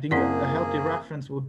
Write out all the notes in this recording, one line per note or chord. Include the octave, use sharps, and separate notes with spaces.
F#1 A#3 C4 E4 G#4 D5 F#5